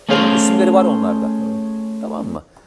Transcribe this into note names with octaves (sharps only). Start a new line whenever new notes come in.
A3 C#4 G#4 C5 F5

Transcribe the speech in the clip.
Onun isimleri var onlarda. Tamam mı?